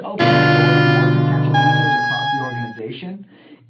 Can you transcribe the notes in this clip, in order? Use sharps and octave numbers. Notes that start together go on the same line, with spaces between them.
B2 D3 F4
G#5